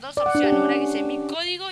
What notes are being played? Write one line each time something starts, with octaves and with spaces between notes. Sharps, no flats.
D5
F#5
D4
G4
C#4